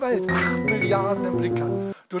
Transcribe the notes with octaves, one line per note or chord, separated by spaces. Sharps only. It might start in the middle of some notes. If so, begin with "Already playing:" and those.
F#3
F2 A#6
B6
B3
C#3 C#7
A#2 C#7
G3
B3
A#2
A#2
G3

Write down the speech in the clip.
Welt, acht Milliarden im Blick hat, du